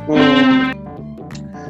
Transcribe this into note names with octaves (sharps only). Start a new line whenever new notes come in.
C4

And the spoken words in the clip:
um